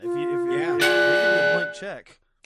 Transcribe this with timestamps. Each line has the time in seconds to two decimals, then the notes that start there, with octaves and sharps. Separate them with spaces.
0.02 F4
0.81 G#4 D5 F#6